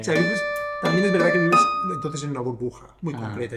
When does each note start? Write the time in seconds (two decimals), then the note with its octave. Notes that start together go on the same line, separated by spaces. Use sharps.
0.15 D5
0.85 D5
1.20 D5
1.52 D#6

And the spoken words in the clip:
O sea, vives- también es verdad que vives entonces en una burbuja muy Ah, concreta.